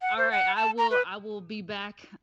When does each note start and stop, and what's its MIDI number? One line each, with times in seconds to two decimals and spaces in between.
0.02 0.14 78
0.18 0.29 72
0.32 0.54 78
0.56 0.71 81
0.78 0.87 82
0.91 1.00 71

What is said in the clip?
All right, I will. I will be back.